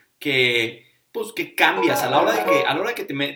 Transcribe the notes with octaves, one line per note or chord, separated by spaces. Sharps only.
A#4 A5 B5
C#4 C5 D5 G#5
A#4 C5 D#5 F#5
D#4 E4 C5 D5
G#4 A4 D#5 F#5
A#4 C#5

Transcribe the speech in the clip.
que pues que cambias a la hora de que a la hora de que te